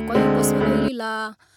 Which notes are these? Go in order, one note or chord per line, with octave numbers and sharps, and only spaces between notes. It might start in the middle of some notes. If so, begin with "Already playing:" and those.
Already playing: D2
D3 G#3 C4
D2